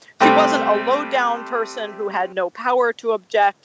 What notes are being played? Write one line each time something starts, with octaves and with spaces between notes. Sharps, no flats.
C3 G3 A3 C4